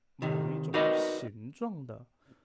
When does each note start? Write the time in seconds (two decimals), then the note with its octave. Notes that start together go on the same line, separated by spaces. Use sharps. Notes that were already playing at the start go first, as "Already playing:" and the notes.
0.22 C3 D#3
0.74 D#4 F#4 A#4 B4 D5 D#5